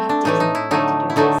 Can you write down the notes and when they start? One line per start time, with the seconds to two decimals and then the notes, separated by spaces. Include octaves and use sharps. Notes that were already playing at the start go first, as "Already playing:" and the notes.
Already playing: A3 C4
0.09 D4
0.25 A2 E3 A3 D#4
0.40 D#4
0.55 E4
0.71 D3 F#3 A3 D#4
1.10 E4
1.16 D3 F#3 A3 D#4